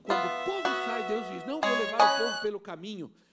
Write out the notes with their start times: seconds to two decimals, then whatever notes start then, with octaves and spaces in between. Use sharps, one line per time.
0.10 B3 F4 E5
0.65 B3 F#4
1.63 G#3 G#4 C#5
2.00 C#4 C#5 D#5 G#5 B5 F#6